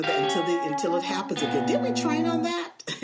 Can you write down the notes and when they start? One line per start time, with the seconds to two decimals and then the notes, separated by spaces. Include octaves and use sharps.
0.04 G4 F5
0.24 C#4
1.37 A#2 B3